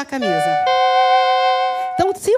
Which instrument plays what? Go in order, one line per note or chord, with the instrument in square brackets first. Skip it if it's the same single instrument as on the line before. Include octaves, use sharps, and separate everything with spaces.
[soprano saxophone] D5 [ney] F#5
[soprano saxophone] C5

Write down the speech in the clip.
a camisa? Então, se